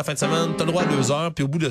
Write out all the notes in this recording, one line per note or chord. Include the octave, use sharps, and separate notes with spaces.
G3 G#3 C4 G4
D3 F#3 G#3 A3 C4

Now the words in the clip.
la fin de semaine, tu as le droit à deux heures, puis au bout de